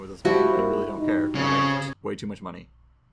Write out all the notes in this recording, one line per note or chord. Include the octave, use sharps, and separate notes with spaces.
F3 G3 E4 F#4
A#3
D#4
F2 C#3